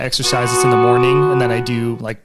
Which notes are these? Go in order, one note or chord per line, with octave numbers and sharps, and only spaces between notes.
F3 B3 F#4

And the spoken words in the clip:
exercises in the morning and then i do like